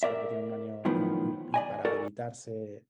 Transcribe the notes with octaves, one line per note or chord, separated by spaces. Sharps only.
A#4 D5 E5
F#2 A2 D#3 F3 B3
D5 D#5 G#5
F#4 A4 A#4 D5